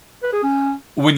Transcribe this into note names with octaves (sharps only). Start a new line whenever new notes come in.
B4
G#4
C#4